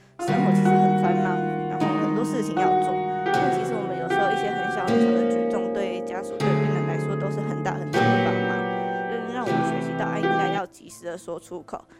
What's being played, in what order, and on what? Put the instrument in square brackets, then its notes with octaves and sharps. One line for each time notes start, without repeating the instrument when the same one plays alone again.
[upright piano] F4
[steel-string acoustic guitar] G#2 D#3 G3 A#3 [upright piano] F#4
[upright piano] F#4
F4
[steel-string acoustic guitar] G2 D#3 G#3 [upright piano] D#4
[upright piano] F#4
G4
[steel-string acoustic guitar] F2 C#3 E3 [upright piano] F#4
[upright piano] G4
[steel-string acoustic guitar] G#2 F3 A#3 C#4
[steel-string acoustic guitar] F2 D3 F#3 A3 [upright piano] G#4
[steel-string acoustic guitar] A#2 F#3 B3 D#4 F#4 [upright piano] G4
[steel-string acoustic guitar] E2 C3 E3 A3 [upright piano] G4
[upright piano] G4